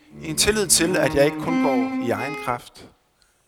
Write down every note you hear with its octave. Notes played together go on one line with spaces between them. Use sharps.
D2
D#3
C4
G#4